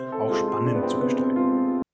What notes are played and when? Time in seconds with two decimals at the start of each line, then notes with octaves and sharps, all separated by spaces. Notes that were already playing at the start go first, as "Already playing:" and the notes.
Already playing: C3 C5
0.12 A4
0.29 G#3 F4
0.48 F4
0.65 C3 D4
0.75 B3
0.83 C4
1.01 C3 B3
1.18 C4
1.36 G#3 F4